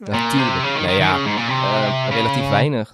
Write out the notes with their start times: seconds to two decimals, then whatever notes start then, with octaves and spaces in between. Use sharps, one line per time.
0.14 A#2
0.38 C3
0.63 C#3
0.76 D#3
0.88 D#3
1.00 D#3
1.12 C#3
1.25 G#2
1.37 A#2
1.49 C3
2.11 C#3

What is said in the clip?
Maar Natuurlijk. Nee ja, ehm, relatief weinig.